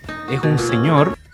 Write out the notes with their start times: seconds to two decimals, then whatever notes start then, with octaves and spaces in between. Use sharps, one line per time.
0.09 D#4
0.28 F#4
0.43 B2
0.58 A#2
0.69 C#4
0.84 A3
0.98 C#5